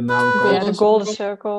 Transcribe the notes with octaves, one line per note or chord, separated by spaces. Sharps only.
B4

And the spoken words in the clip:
namen kwijt. Ja, Golden de Golden Circle.